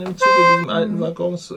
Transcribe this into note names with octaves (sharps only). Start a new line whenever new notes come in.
C5